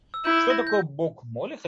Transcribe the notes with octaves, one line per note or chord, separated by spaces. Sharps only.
E6
E4 G6
A#6
G6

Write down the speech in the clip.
Что такое бог Молих?